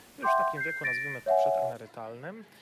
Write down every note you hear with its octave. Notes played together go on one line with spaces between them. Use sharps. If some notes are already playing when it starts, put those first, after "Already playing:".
E5 F#5 G5 C6 D6 G6
G6 C7
A6 A#6 D7
C#5 E5 F#5 G#5